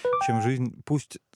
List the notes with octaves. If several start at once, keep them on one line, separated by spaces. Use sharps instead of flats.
B4
D6
G5